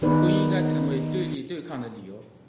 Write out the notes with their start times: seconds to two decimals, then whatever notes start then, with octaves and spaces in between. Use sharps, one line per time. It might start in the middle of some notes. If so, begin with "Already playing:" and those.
0.02 D#3 B3 D#4 G#4 B4 D5